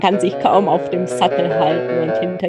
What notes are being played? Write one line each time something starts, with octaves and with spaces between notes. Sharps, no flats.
B2
C#3
D#3
C#3
B2
B2
C#3
A2
B2
B2
A2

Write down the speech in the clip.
kann sich kaum auf dem Sattel halten und hinter